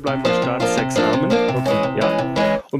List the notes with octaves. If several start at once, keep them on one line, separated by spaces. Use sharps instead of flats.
C3
F3 A#3 D4 F4
C3
F3 A#3 D4 F4
C3
F3 A#3 D4 F4
C3
F3 A#3 D4 F4
C3
E3 G#3 C#4
C3
E3 G#3 C#4
C3
E3 G#3 C#4